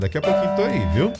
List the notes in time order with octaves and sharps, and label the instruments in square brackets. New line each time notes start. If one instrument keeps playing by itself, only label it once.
[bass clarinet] G3 [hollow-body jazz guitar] D5 E5 F#5